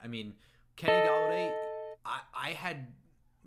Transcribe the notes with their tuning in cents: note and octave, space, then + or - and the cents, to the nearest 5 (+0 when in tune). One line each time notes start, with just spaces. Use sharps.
A4 +0 D#5 +0